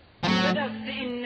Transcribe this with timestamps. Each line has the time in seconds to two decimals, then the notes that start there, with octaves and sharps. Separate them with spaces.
0.24 F3
0.28 A2 F#3 A3 C4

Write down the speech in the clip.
به دست این